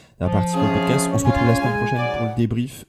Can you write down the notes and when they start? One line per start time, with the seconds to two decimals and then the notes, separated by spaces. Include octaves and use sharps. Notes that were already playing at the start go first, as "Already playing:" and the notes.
0.24 F3
0.54 C3 C#4 F4 G#4
1.26 F4 G#5
1.61 G#3
1.97 G#2 F#3 D5 F#5